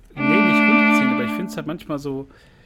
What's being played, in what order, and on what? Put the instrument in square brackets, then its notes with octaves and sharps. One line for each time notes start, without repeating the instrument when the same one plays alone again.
[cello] A3 D4